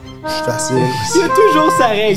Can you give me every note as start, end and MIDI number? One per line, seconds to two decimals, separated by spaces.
0.24 0.75 63
0.76 1.08 81
1.10 1.26 70
1.29 1.85 72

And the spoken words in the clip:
je suis facile. Il y a toujours sa règle.